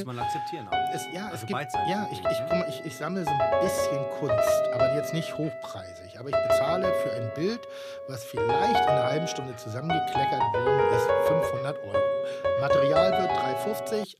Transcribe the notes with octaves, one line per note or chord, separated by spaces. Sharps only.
G#5
F#5
G#5
E5
E5
G#5
E5
C#5
C#5
C#5
D#5
E5
D#5
E5
E5
E5
E5
C#5
A#4
G#5
G#5
F#5
D#5
F#5
G#5
A#5
B4
G#4
A#4
B4
C#5
C#5
C#5
C#5
C#5
C#5
E5
F#5
G#5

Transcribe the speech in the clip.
Muss man akzeptieren auch. Es, ja, also es gibt, beidseitig. Ja, ich, ich, ne? guck mal, ich, ich sammle so ein bisschen Kunst, aber jetzt nicht hochpreisig. Aber ich bezahle für ein Bild, was vielleicht in einer halben Stunde zusammengekleckert worden ist, 500 Euro. Material wird 3,50.